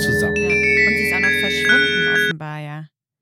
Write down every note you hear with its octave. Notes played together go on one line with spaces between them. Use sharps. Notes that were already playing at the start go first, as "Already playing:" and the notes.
Already playing: E2 D3 G#3 A6
E7
D7
C#7
B6
G#6
G#6
F#6
G#6